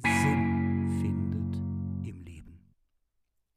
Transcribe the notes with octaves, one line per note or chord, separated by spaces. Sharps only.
F#2 C#3 A#3 E4 G#5 B5